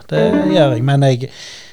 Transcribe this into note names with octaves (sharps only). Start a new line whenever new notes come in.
A3
G3
D4
D#3
D#4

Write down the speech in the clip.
Det gjør jeg. Men jeg,